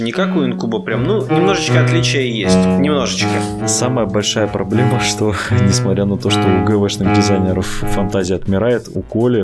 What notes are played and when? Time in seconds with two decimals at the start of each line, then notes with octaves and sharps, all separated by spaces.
0.14 F#3
0.91 B2
1.29 D#3
1.68 B2
2.44 F#2
3.20 G#2
3.59 A2
4.37 G#2
4.74 G#2
5.51 B2
6.28 G#2
7.04 G#2
7.82 G#2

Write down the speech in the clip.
не как у инкуба прям, ну, немножечко отличия есть, немножечко. Самая большая проблема, что, несмотря на то, что у ГВшных дизайнеров фантазия отмирает, у Коли